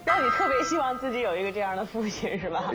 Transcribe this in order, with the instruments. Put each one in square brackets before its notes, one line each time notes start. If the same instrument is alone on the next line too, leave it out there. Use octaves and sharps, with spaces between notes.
[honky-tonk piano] D#6 E6 G6 B6 C7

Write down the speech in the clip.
让你特别希望自己有一个这样的父亲，是吧？